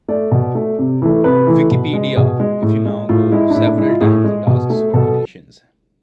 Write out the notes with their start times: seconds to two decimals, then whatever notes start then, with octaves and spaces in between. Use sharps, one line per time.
0.08 A3 D5
0.31 B2
0.55 A3
0.79 C3
1.02 E3 A3
1.24 C3 B4
1.47 E3 A3
1.71 B2
1.93 G#3
2.16 B2 G#4
2.40 G#3
2.62 A2
2.85 G#3
3.09 A2 F4
3.31 G#3 E4
3.50 D4
3.55 A2 E4
3.66 D4
3.78 G#3 E4
3.89 F4
4.01 A2 G#4
4.24 G#3
4.47 B2
4.70 A3
4.94 B2 A4